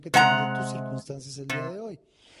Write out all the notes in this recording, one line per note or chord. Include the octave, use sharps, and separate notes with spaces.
C3 G#3 F#5 A#5
C3